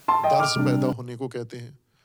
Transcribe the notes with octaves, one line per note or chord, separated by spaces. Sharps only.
A5 C6
D#5 G5
D6 F6
C3 G3 D4